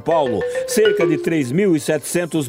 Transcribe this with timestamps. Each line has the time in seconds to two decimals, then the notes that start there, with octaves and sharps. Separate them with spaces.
0.11 C5
0.26 B4
0.41 B4
0.55 C5
0.71 B4
0.85 G#4
1.00 F4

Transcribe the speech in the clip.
Paulo. Cerca de 3.700